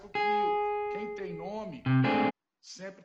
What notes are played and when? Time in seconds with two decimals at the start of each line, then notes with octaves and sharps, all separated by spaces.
0.15 G#4
1.86 C3
2.04 G#3 A3 C4 D4 G#4